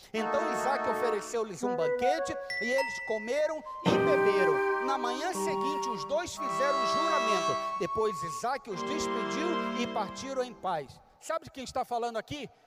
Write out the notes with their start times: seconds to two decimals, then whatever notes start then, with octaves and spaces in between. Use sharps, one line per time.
0.16 A3 A#3 D#4 F#4 A4
1.61 B3
1.79 B4
2.01 F#5
2.17 C#5
2.50 B6
2.78 A#5
3.66 C6
3.86 B1 F#2 A#2 D#4 G4
5.35 G3 A#5 C#6
6.38 G3 E4 E5 C#6
8.73 G3 A#3 E4 C5 C6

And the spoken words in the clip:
Então Isaac ofereceu-lhes um banquete e eles comeram e beberam. Na manhã seguinte, os dois fizeram um juramento. Depois Isaac os despediu e partiram em paz. Sabe de quem está falando aqui?